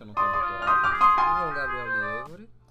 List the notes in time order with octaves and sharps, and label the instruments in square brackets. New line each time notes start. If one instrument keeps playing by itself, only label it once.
[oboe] D5 [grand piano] C6 D#6
[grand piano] C6 D#6
[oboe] F4
[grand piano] F6
[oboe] G4 [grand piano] C6 D#6
[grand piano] D6 F6
[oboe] G#4
[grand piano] C6 D#6
[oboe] F4 [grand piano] G#5 C6
[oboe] F4
G4
G#4
C5
D5